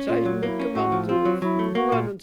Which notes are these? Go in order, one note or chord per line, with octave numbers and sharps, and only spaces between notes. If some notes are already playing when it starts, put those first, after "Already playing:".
Already playing: C#4
A#2 F4
F#3
A#3 E4
C#4
A2 F#4
F3
C4 F4
F#3
F#3 E4
A3
A#3 F#4
A#2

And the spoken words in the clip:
Zeichen mitgemacht, so Hungern und